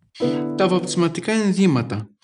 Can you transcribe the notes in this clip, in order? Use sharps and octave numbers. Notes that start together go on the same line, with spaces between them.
D3 B3 E4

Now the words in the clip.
Τα βαπτισματικά ενδύματα